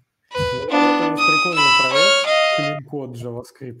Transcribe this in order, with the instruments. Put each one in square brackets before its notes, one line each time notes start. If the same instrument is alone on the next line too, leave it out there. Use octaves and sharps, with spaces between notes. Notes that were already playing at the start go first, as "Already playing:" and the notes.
[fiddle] B4
B3 D4
D#6
B5 E6
C#5 F6
D#5 F5